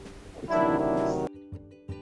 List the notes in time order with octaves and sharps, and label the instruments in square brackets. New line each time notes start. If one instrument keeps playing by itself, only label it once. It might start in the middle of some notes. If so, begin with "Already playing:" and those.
[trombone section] D2 C3 D#3 F#3 D4 E4
D4 E4